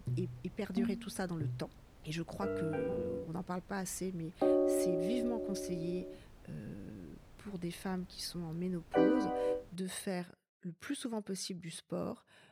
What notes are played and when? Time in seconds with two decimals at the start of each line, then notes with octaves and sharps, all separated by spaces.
0.07 B2
0.77 A#3
1.41 B2
2.42 G2 A#4 E5 F6
2.73 C#4 B4 G5
2.88 F#2 A#2
4.41 D4 F#4 C#5 D#5 G5
8.94 C4 D#4 G4 B4 D5 F#5